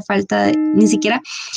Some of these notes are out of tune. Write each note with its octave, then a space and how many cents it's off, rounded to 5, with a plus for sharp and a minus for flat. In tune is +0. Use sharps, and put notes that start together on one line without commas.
D#4 -15